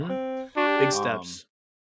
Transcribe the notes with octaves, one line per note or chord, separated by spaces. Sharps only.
C4
D4 F#4
G4
G4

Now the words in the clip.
fun. Big Um, steps.